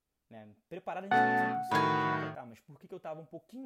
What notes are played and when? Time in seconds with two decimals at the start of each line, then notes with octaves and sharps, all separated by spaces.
1.11 B2 A3 C#4 F#5 A5
1.71 A2 D#3 F#4 B4 G#5